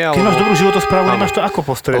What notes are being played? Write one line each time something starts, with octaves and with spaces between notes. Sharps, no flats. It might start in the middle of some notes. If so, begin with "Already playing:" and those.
G4 G#4 C7 D#7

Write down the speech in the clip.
Keď máš dobrú životosprávu, nemáš to ako postrehnúť.